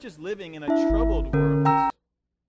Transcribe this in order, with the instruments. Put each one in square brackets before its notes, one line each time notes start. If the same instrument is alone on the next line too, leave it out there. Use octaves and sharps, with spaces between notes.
[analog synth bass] D4 [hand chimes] E4 E5
[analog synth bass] G#1
[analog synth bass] D3 [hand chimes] C#4 A#4
[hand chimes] G5 A#5 E6